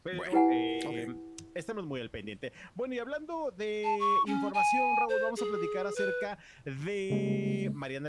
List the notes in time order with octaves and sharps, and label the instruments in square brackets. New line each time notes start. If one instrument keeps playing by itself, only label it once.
[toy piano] E4 G4 B4 F#5 G#5
[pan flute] A5
C#6
C#4
G#5
C5
G#4
B4
[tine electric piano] C#3 G#3 A#3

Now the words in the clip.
Pero Bueno, eh. Estamos muy al pendiente. Bueno, y hablando de información, Raúl, vamos a platicar acerca de Mariana